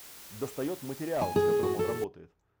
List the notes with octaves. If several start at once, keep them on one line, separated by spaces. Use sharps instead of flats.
G#5
G#4
F#4
A4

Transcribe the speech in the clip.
достает материал, с которым он работает